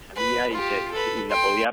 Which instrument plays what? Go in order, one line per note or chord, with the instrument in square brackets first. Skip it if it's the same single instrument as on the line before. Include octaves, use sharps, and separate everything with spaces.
[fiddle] B4
F4 G4
A4 B4
G5 C6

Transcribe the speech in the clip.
salía y, se, y la podía